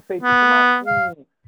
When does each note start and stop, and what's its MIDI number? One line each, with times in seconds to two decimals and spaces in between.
0.23 0.79 59
0.87 1.06 77